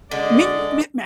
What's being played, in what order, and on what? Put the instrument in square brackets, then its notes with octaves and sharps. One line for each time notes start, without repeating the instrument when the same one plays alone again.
[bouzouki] D3 [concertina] G#3 [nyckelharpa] D5 D#5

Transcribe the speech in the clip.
من